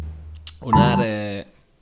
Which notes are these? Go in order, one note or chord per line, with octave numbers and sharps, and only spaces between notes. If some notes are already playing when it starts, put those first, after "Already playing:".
Already playing: D#2
F2 D3 G3 A5 B5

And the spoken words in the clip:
Und dann äh,